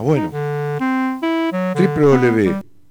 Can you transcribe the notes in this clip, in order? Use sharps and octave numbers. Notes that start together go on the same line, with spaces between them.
D#4
D3
C4
E4
F#3
D3
B3
G3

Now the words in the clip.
Bueno, www